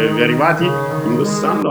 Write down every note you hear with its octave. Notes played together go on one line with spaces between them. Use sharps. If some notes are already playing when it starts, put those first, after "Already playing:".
Already playing: D#3
C#3
D#3
G#3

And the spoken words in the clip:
arrivati indossando